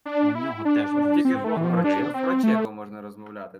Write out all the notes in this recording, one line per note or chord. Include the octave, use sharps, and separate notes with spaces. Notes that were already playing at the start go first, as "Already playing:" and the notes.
D4
E4
D4
C4
A3
E3
F3
D4
C4
A3